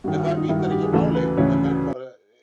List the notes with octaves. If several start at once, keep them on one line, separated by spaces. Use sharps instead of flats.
G2 D#3 F#4
F#4
F4
D#4
G2 D#3 E4
F#4
G4
G#4
D2 C#3 E3 A4
B4
D2 C#3 E3 C#5